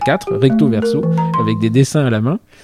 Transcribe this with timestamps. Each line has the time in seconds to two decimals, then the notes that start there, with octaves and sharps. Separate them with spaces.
0.01 G#5
0.27 G4
0.50 A3
0.82 A#4
1.03 E3
1.18 A#5
1.34 C6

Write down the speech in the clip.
4, recto verso, avec des dessins à la main.